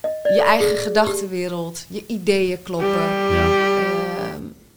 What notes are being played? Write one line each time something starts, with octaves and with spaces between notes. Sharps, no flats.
D#5
D5
A4
G#4
G4
G3 G4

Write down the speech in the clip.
je eigen gedachtenwereld, je ideeën kloppen. Ja. Ehm,